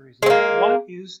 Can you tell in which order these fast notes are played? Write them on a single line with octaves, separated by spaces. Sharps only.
G#3 C4 A#3